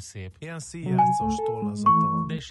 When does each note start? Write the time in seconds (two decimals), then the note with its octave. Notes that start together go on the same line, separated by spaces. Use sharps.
0.83 C3 F#3
0.99 G#5
1.21 C#2 A3
1.39 A4
1.62 G#3
1.86 E3 A3 C#6